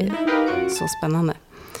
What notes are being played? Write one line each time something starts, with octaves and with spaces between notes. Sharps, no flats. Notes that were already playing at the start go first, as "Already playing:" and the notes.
D#4 E4
D#4 G4 A#4 B4 D#5 F5
F#2 F4 F#4 F#5 D7
A5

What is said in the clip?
det är mm. så spännande.